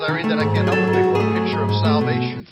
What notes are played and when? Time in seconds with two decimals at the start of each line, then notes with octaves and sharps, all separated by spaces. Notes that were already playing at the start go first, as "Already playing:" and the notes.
Already playing: G#4
0.08 D#3
0.24 A3
0.40 G#2
0.55 F#3
0.67 G#4
0.72 F#3 A4
0.87 G#2
0.93 F#4
1.04 G#2
1.15 G#4
1.20 A3
1.36 F#3
1.52 G#2
1.69 G#2
1.85 A3
2.01 B2